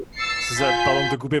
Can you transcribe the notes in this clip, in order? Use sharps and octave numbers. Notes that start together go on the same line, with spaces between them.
E6 A6 C7 C#7
F4 G#5 G6 B6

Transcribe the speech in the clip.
Ça, pardon de te couper.